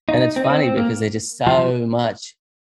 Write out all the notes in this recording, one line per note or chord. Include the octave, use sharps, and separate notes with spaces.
D#4
C4
D#4
C4
C4
A#3
F3